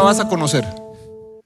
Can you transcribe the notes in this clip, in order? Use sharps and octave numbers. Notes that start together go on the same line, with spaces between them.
A3